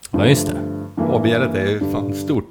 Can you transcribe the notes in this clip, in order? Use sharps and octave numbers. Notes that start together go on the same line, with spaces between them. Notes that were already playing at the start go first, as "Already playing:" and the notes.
G2 D3 F3 A3
G2 E3 A#3 E4
G2 D3 G3 D4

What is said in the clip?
ja, just det. Ha-begäret är fan stort